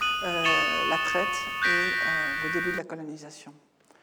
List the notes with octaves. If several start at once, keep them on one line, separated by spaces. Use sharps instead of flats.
D#6 F#6 D#7 F#7
C#6 A6 C#7 E7 F7 G7
F#6 G6 A#6 B6 D7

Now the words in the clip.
euh, la traite et euh, le début de la colonisation.